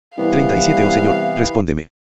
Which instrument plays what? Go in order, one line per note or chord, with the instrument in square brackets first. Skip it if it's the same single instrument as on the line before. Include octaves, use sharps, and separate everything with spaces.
[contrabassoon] C2 [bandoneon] E3 B3 [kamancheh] F5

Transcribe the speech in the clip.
37 Oh Señor, respóndeme.